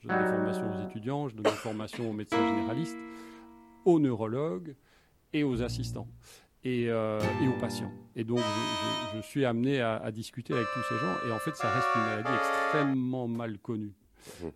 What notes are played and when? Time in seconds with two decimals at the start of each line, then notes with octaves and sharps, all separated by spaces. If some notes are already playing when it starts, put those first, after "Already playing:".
0.09 F#3 G3 D#4 F#4
2.32 A#3 E4
5.55 A#1
7.20 G2 A#2 G3 A5
8.36 D#4 E4 D#5
10.52 C5 D5 E6
11.60 F#4 C#5 D5 F5 D6 E6
12.25 C#4 G#4 A4 D5 D#5 F5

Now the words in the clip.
Je donne des formations aux étudiants, je donne des formations aux médecins généralistes, aux neurologues et aux assistants et, euh, et aux patients. Et donc, je, je- je suis amené à, à discuter avec tous ces gens. Et en fait, ça reste une maladie extrêmement mal connue.